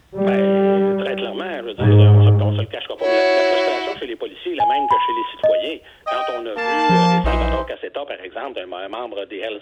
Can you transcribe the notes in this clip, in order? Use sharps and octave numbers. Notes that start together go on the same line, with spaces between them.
G3
G#2
E4 F#4 C#5
G#5
B5
D#5
D#5 G5
A#3 A5
F3
A#1 E3 D#4 C5